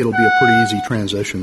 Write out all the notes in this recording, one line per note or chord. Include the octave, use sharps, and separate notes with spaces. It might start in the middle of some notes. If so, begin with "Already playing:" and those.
F#5